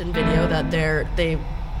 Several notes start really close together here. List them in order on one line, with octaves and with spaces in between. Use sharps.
A3 E3 F2